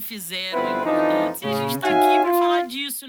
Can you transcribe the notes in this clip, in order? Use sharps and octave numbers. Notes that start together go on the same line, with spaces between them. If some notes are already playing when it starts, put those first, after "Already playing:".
G1 B3 C4 E4 F4 B4
F2 E3 F3 D4 D#4
C#3
D#4 F#4 C#5 E5 F5 G#5
F4